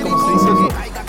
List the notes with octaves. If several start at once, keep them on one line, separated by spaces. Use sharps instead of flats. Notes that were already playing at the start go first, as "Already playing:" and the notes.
Already playing: E3 A3 C4
C#6
G2 D#3 F#3 A#3 D#4